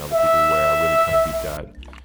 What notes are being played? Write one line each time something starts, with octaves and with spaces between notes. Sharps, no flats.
E5